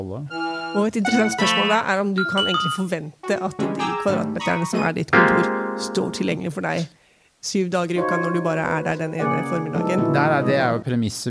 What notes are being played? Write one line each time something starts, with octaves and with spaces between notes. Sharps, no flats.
E3 F6
A2 F#5
F3 A3 B5
F6
F#7
D#6
F#4
D3 E3 G3 G#3 C#4
G#4 G5 G#5 A#5 D6 E6
G#2 D3 D#3 G3 A3
A#5 B5 C#6 D#6
A3 B3 G#4 D#5 D#7
G#3 A#3 C4 F4 G4
D#4 F4 F#4 C5 C#5
B4
C#3 A#3 G#4 D5 F#5
E3 F3 G#3 B3 D#4 A4
A#2 D3 B3 E4 F#4
D#5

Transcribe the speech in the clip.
alle. Og et interessant spørsmål da er om du kan egentlig forvente at de kvadratmeterne som er ditt kontor, står tilgjengelig for deg syv dager i uka når du bare er der den ene formiddagen. Nei, nei, det er jo premisset.